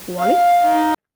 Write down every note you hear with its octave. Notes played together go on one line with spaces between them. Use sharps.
F5
D#4